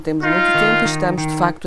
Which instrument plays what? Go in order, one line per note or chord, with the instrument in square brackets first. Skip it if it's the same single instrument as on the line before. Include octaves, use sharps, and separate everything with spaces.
[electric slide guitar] D#4 [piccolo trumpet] F4
[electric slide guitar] D#3
D#3
D#3